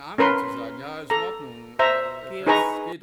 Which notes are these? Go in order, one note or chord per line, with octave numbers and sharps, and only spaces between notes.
C#4 A#4 B4 C6
A4 A#5
C5 E5 A#5
D#4 G#4 B4 G#5 A#5 C#6